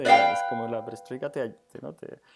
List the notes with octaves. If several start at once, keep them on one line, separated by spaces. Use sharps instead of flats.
B4 D5 D#5 F5 G5